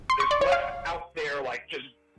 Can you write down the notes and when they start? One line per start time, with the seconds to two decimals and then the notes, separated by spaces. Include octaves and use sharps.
0.10 C6
0.20 C#6
0.31 D5
0.41 C#5
0.52 F5